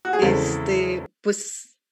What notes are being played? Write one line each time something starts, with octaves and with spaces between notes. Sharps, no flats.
F#4
G#4
E2 C#3 G#3 C4 E4 A4